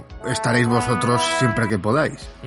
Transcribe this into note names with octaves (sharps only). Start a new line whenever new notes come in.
A3
B3
E4